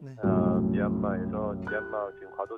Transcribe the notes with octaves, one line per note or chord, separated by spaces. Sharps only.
B1 F#2 A2 C3 F#3 G3
G4 F#6